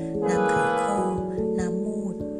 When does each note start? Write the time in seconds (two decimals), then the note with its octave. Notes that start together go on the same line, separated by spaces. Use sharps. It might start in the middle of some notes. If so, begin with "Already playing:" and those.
0.22 A#3 G#4 A4 B4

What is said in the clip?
น้ำไขข้อน้ำมูด